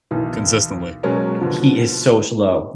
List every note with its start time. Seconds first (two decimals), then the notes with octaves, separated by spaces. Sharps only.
0.11 B1 D#3 E3
1.03 B2 F#3 G#3 C#4 A#4
1.40 B2 D3 F3